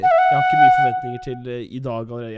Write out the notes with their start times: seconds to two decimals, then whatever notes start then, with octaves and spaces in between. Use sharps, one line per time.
0.03 F#5
0.11 E5
0.18 F#5